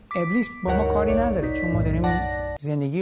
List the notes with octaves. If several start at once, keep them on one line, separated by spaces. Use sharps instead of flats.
D6 B6
D2 G2 D#4 A#4 C#5 F#5
A#1 C#5 D5
D#4 B6
B1 F#2 A2
D5 F#5 A5 A#6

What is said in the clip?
ابلیس با ما کاری نداره چون ما داریم زندگی